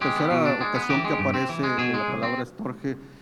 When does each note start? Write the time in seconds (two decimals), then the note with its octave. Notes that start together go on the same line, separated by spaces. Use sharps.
0.01 G#3 G4
0.16 B3
0.31 B2
0.45 D4
0.61 G#3
0.75 B3
0.90 E3 G4
1.05 G#3
1.19 G2
1.34 C4
1.49 E3
1.63 G#3
1.78 B2 G#4
1.94 G#3
2.08 C2
2.23 C4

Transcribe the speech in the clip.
tercera ocasión que aparece en la palabra estorge